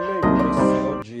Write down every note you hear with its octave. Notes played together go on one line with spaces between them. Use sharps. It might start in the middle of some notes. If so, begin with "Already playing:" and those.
Already playing: C5 D5
C2 C3 F#3 A#3 D#4 D#5
D5
C3 G3 C4 D#4 D5